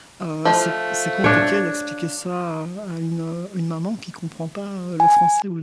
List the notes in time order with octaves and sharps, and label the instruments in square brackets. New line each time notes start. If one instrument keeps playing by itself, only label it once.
[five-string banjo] F3 F4 [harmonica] A3
[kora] D4 C#5
[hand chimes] G#5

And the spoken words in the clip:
c'est compliqué d'expliquer ça à une, une, maman qui comprend pas le français ou le